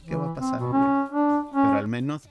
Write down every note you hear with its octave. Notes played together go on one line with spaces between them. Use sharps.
E3
C4
B2
C#4
D4
C#4